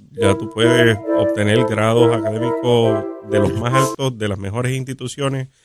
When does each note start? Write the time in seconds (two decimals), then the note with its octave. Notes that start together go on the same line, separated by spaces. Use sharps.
0.17 E4 A#4
0.61 E4 A#4 D5
0.76 E5
0.90 F5
1.05 E4 A4 C5 D5
1.50 E4 A4 C5
1.94 A#4 D5
1.97 E4
2.09 E5
2.24 E5
2.38 E4 A#4 D5
2.53 E5
2.68 D5
2.82 E4 G4 C5 E5
3.27 E4 G4 C5
3.71 E4 A4 C5 C6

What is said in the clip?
ya tú puedes obtener grados académicos de los más altos, de las mejores instituciones